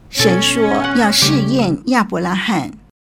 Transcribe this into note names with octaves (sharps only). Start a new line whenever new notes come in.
B2 C#4 A4
F#5
C#3 G3 A3 G4